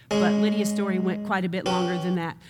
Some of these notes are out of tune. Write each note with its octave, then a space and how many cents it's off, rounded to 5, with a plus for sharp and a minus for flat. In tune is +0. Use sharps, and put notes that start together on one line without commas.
G#3 +0 C#4 +30 G#4 +0
C#4 +0 G4 -30 B4 +0